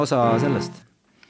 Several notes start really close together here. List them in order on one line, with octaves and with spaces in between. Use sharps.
G#3 C3 F3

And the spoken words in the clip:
osa sellest